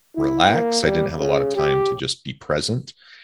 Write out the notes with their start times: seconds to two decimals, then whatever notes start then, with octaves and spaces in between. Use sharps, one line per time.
0.16 E4
0.49 A#3
0.84 G3
1.20 C#3
1.56 G4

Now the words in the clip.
relax. I didn't have a lot of time to just be present.